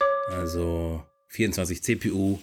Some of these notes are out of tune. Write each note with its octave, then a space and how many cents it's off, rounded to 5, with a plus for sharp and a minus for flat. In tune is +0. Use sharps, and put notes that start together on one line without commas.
C#5 +0 D6 +0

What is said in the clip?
Also 24 CPU,